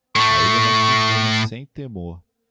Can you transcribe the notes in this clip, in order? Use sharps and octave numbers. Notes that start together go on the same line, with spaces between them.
A2 A3 C#6